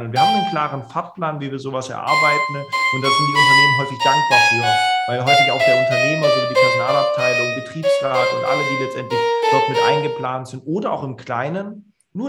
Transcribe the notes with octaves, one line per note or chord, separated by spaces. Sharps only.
G5
C6
C6
C#6
B5
A#5
G#5
F#5
F5
E5
D#5
D5
C5
D5
D#5
C#5
C5
C5
A#4
A4
A#4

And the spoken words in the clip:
Und wir haben einen klaren Fahrplan, wie wir sowas erarbeiten. Und da sind die Unternehmen häufig dankbar für, weil häufig auch der Unternehmer sowie die Personalabteilung, Betriebsrat und alle, die letztendlich dort mit eingeplant sind oder auch im Kleinen, nur